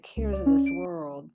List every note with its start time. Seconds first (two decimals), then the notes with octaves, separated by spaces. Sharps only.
0.17 C#2
0.33 D5
0.46 C#4
0.66 D7